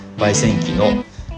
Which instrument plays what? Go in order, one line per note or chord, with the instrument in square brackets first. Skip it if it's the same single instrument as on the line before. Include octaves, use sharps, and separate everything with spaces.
[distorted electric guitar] E3 [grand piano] A3
[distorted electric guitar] D3 [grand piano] B3
[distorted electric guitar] E3
F3
[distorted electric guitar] G#3 [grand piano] B3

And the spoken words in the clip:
焙煎機の